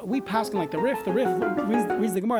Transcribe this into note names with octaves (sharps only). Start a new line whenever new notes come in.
F4 G4 G5
G#4 G#5
C4
A4 A5
C4 A#4 A#5
A4 A5
C4 G#4 G#5
F#4 F#5
D#4 F4 F5
D4 D5
A3 G#4 G#5
F#4 F#5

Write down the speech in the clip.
We pass in like the Rif. The Rif reads, reads the Gemara.